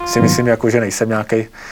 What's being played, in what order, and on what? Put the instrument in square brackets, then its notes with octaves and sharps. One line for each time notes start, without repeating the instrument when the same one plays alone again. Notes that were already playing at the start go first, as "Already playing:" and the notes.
Already playing: [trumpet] F4
[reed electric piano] G#2 D#3 F#3 B3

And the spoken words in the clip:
si myslím, jako, že nejsem nějaký,